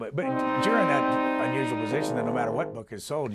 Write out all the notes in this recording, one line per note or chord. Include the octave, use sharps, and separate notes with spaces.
G3 C4 D#4
G#1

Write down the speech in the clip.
But, but but you're in that unusual position that no matter what book is sold,